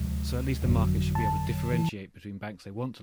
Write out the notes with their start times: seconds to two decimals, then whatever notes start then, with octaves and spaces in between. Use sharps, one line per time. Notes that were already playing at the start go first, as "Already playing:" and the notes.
Already playing: D2 C3 F3 G#3
0.62 G1 F2 D3 F#3
1.15 A5
1.72 E3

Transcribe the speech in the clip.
so at least the market should be able to differentiate between banks they want to